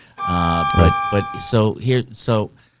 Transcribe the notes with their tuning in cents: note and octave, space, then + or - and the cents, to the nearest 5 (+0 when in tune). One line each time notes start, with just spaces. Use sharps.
G5 +35 D6 +0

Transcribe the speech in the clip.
Uh, but Right. but so here so